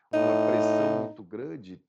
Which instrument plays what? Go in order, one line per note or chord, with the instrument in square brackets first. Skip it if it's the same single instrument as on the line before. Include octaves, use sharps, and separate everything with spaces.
[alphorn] A2 [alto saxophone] D#4